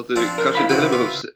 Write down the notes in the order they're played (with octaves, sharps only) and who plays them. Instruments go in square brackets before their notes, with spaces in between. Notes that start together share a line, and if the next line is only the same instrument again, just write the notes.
[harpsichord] F3 C4 D4
[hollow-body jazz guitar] A#4
E4 F5 B5
[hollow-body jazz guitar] C#3 [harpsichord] E3 C4 F#4
[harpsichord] F4 [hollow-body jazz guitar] B4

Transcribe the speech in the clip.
att det kanske inte heller behövs